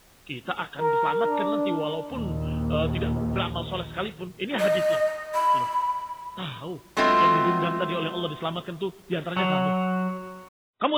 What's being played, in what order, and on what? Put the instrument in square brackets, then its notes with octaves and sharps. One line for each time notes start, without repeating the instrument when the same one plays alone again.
[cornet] A#4
D4
[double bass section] A#1 D#2
[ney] D#5
B5
[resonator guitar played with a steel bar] F#3 G#3 A3 B3 C4 F4
[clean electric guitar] F#3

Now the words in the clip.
kita akan diselamatkan nanti walaupun uh, tidak beramal soleh sekalipun. Ini hadisnya. Loh, tahu yang digenggam tadi oleh Allah diselamatkan tuh di antaranya kamu. Kamu